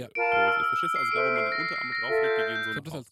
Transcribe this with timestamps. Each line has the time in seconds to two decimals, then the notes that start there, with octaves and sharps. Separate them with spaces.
0.15 F4 A#4 F5 A5 D7
0.32 F6
0.48 E6
0.63 E6
0.79 E6
0.96 C7
1.12 A4 C5 E5 D7
1.36 C7
1.52 A#6
1.60 C7
1.76 C7
1.92 A#6
2.08 F4 A4 E5
2.24 G6
2.40 G6
2.56 G6